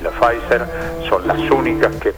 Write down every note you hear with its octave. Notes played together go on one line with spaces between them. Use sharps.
E4
D4
F3
E3
D3 E4
D4
E4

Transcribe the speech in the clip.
la Pfizer, son las únicas que